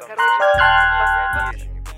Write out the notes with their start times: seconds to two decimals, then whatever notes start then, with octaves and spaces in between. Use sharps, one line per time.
0.19 A#5 C6 F#6
0.40 D5 G5 F6 G#6
0.58 G5 A5 C6 F6 F#6 G#6